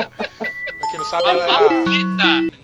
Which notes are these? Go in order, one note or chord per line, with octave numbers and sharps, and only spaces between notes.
B6
A5
D#6
C5
E4
F#3
E4